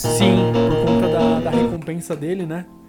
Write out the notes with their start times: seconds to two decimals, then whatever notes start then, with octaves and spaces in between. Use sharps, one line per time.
0.04 A#2 D#3
0.20 A#2 A#3 C#4 E4
0.37 D#3
0.54 A#3 C#4 E4
0.71 D#3
0.87 A#3 C#4 E4
1.03 D#3
1.19 A#3 C#4 E4
1.36 E2
1.53 B2 A#3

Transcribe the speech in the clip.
Sim, por conta da, da recompensa dele, né?